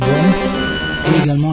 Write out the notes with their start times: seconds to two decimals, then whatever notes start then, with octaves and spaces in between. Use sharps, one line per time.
0.01 G3 C4
0.54 D#2 F#6
1.04 D3 F3 F#3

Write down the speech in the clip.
bonnes et également